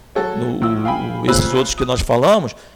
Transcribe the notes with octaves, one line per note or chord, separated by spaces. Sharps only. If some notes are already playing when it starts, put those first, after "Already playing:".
F#3 F#4 A4 C#5
A#1 E6
F5 G5 G#5 B5
A#2 C#3 C4 B5 E6 F#6
D#6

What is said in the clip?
no, o, esses outros que nós falamos,